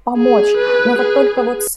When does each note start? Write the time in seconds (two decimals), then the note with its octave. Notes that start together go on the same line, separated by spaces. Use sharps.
0.17 G#4
0.58 B4
0.99 G#4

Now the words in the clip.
помочь, но вот только вот с